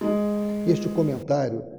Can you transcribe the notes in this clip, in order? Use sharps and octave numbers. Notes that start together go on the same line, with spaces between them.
G#3